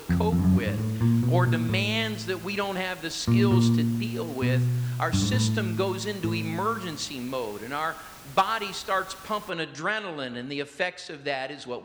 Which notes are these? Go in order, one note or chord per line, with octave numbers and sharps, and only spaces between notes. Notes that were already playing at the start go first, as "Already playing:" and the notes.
F2
F2
G2
F#2
G2
G#2
A2
A#2
B2
A#2
A2
A#2
A#2
B2
G2
G#2
A2
A2